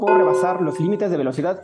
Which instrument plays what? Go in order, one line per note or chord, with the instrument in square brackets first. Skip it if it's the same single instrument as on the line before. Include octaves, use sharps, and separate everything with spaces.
[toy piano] F#4 C5 A5